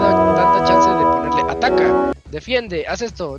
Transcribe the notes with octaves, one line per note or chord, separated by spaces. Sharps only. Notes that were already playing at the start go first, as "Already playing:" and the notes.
Already playing: F#2 B3 E4
E2
E2
E2
E2
F#3 C#4 F#4